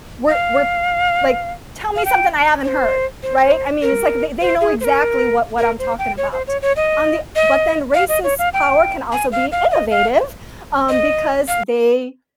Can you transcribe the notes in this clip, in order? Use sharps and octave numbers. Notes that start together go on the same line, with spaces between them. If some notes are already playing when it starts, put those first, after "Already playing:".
F5
F5
G5
C#5
C5
C5
A#4
C5
G#4
C5
A#4
A#4
C5
G5
C#5
C5
C#5
C#5
D#5
D#5
F5
D#5
C#5
F5
G5
G#5
F5
F5
D#5
F5
D#5
F5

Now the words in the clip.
we're we're like tell me something i haven't heard right? I mean it's mm. like they, they know exactly what what i'm talking about. On the but then racist power can also be innovative um, because they